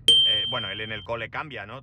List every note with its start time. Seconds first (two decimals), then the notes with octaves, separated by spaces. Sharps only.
0.08 G7